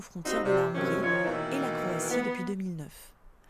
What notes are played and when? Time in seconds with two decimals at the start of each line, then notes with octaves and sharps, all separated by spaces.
0.26 G3 C4 D#4 F4 F#4
0.45 C3 G3
0.75 F#2 A2 C3 D#3 F#3 C#4
1.02 D#3 F3 C#5
1.25 B2 D#3 E3 A#3 D#4 E4
2.11 B3